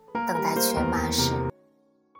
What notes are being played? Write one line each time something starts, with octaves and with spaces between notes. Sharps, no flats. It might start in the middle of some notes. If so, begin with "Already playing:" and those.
A#3 A#4
G3 A#4
A#3 C5
C5
E2 A#4
E2
C3 A#4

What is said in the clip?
等待全麻时，